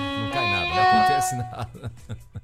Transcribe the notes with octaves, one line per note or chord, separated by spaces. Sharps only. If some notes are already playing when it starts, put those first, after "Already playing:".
Already playing: C#4
F4
F#4